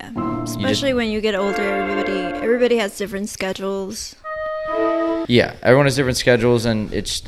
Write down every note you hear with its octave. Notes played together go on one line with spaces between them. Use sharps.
G1 A#2 E4 C6 E6
D4 F4 A4 C5 C#5 F5
D#5
E4 A4